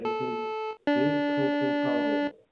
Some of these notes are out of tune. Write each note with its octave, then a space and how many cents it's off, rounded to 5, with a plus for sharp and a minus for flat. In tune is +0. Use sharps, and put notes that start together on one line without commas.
A4 -15
D4 -20